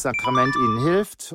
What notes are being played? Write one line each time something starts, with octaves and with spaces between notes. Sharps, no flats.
D7
B5
D6
A6
D6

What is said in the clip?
Sakrament Ihnen hilft